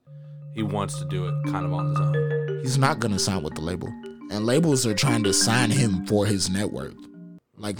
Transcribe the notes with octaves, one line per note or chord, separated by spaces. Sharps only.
D3
D3
D3
D3
D3
D3
D3
D3
D4
D3
D3
D3
A#4
A#4
G4
A#3
A#3
A#3
G4
G4
A#3
G4
A#3
G4
D4
C5
G4
G4
C5
D4
G4
G3
D4
G3
G3
G3
G4
A#3
A#3
G4
D4
F3